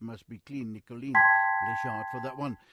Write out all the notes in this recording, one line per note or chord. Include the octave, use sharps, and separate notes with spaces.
G5 A5 C6 G#6 B6